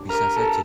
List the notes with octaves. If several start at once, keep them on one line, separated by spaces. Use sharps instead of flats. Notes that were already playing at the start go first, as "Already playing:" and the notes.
Already playing: D4 G4
A#4 A#5
A4 A5